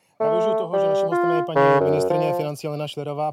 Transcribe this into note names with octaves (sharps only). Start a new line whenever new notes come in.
A3
G3
F4
C#3
F#2
F3